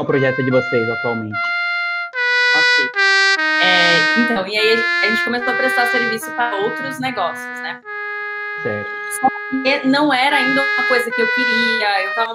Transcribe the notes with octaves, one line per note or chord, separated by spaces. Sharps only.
C5
F5
F5
B4
G4
D#4
F4
G4
D#4
B3
G#4
G#4
B4
D#5